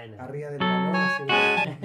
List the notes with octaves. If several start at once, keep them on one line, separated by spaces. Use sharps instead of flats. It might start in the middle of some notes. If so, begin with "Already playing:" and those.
F#3 A4
C#5 G#5
G#3 C#4 F#4 G#5 A5